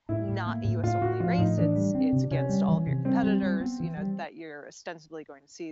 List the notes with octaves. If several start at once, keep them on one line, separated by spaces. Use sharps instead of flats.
A2 E4
A2
A#3
A2
A2 F4
A2 F#4
F3 F4
A2 D#4
E3 D4
G3
C4
C3
C3 C#4
G3
E3
C3
G3 C4
G3
G3
B3
E3
G3